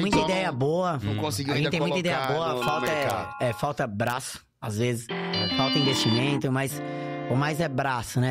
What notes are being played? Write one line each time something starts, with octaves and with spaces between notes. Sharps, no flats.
D4 F#4 A4 A#5
G#5 C6 C#6 F6 D#7 E7
F3 G4
D5
C4
G#3 D#4 F4
D3 C4 F4